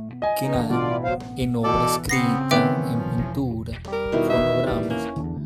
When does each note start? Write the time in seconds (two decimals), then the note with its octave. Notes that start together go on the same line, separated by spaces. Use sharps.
0.22 D#5 G#5
0.42 B2 D#4
0.70 B2 F4 D5
1.04 F#3 C5 F5
1.64 B2 E3 A4 D5
2.09 C#3 B3 C4 A#6 C7 C#7
2.51 D#3 B3 C#4 E5 G5 D6
2.95 F3
3.93 A#4 D6
4.12 B2 D#3 E4
4.30 E5
4.66 G3
4.90 A#3 C#4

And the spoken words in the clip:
que nada en obra escrita, en pintura, fonogramas,